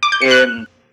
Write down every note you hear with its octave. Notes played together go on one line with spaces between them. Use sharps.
D6
G6
C#7
F#6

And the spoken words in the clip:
eh,